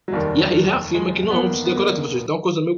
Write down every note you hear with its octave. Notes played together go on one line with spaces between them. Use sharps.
F#3
F1 D#2 D#3 G3
G#3
B3
A#3
B3
A#3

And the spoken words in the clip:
E aí reafirma que não é um vice decorativo, ou seja, é uma coisa meio